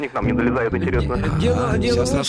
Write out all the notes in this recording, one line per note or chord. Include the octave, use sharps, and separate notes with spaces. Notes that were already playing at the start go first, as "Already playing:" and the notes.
D2 B2 B3
F#2
C#2 G2
D#1 G#1 G3
F2 D#3
E1 A1 F2 B2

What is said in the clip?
них там не долезает, интересно? Дело, а, дело в